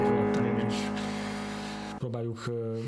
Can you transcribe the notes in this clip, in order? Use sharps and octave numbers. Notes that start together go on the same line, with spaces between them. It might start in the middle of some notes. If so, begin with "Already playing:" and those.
Already playing: G#1 G#2 G#3 B3 G#5